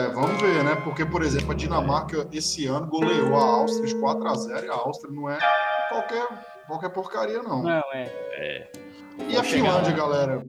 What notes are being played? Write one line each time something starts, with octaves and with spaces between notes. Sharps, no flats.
F3 C#4 G#4 C6
D2 E3 F#3 G#3
A3 A#4
D#5 F5 G#5 D6 G6 A6
B4 C#5 D#5
D4
C4 C#4 D#4 G#4 E5
D#3 F3 A3 C#5 E5
E3